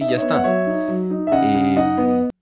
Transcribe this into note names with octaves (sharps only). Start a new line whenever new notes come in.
D#4 E5
D#5
B3 C#5 E5
F#5
F#3 C#5 E5
D#4
F#3
D#4
E5
C#3 D#5 F#5
C#3
D#4 D#5 F#5
B3